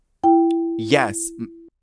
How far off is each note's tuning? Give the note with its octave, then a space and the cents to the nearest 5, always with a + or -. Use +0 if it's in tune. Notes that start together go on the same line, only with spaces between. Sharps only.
E4 +20 G5 +0